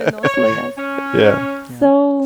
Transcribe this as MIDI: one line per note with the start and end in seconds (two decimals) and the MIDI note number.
0.23 0.68 73
0.78 1.69 61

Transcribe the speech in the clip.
in Oslo, yes. yeah. So